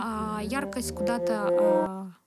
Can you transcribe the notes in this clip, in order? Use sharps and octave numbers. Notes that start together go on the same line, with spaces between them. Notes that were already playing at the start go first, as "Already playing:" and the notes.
D#2
D#2
G3
D#2
F3
F3
F3
D#4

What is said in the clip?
А, яркость куда-то а,